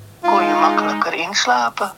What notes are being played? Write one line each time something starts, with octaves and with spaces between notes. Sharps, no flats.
G#3 D#4 F4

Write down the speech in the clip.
kon je makkelijker inslapen.